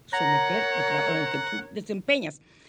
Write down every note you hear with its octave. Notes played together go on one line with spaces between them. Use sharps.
A#4 C#5 F#5 A#5 A#6